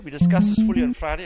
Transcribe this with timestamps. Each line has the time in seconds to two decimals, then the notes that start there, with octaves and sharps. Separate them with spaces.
0.21 F3
0.38 G#3
0.57 A3
0.76 B3